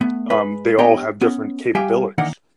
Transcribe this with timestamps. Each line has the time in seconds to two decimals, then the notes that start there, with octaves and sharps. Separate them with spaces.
0.01 A3 B3
0.30 G#3 B4
0.78 B3 D4 G4 C#5 D#5 G5
1.21 B3 C#4
1.75 G3 G4 E5 F5 G5 G#5
2.18 D#3 E3 A#3 D4 D#4 F#5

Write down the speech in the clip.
Um, they all have different capabilities.